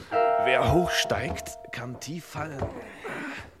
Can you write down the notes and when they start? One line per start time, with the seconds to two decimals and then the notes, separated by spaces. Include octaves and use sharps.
0.11 A#4 E5 F5 G5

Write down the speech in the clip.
wer hochsteigt, kann tief fallen.